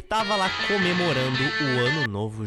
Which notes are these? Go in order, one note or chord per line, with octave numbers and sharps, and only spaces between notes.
A#4
E4 G#4
A3
A#2 D#3
A3
D4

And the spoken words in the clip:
estava lá comemorando o Ano Novo